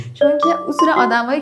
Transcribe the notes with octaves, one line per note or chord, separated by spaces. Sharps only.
D5
D6
C6
F#4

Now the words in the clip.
چون که اصول آدمایی